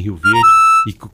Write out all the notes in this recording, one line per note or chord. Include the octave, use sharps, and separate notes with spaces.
F6
A#5
E6